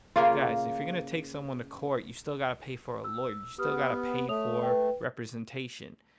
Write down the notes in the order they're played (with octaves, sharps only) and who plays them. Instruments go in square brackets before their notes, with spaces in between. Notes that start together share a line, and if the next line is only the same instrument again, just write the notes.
[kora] C#3 A#3 F4
[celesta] E6
[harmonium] B3 [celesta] G4 D#6 F6
[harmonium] A3 [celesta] C#5 D#6 F7
[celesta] B4 G5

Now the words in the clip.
Guys, if you're going to take someone to court, you still got to pay for a lawyer. You still got to pay for representation.